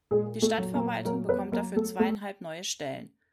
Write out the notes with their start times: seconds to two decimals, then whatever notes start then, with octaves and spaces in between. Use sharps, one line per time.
0.11 A#2 G#3 G#4
0.42 A3 A4
0.58 F#3
0.74 A#3 A#4
1.05 F#3 A#3 A#4
1.29 B3 B4
1.52 F#3 A#3 A#4
1.76 A3 A4
1.99 A3 A4